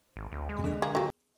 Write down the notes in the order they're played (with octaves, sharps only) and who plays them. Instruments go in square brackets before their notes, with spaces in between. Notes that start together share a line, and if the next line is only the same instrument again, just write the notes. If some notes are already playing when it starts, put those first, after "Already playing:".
[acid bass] G#1
D2
G#3
[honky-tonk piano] D3
[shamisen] A#3 G#4
[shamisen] F#3 A#3 [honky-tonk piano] F4 G4 A4